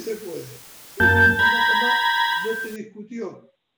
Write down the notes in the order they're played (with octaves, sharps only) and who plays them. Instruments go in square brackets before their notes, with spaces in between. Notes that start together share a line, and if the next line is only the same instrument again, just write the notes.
[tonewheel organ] F#2 A#3 A5 [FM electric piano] G6
[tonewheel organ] A#5 B5 G#6